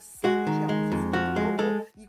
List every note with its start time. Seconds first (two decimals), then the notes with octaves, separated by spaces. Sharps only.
0.24 G#3 F#4
0.47 D#3
0.69 G#3
0.92 F2
1.13 F3 F#4
1.36 G#3
1.59 G#3 A4